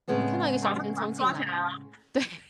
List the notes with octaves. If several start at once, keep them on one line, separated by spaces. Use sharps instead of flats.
A2 C#3 G#3 B3 C4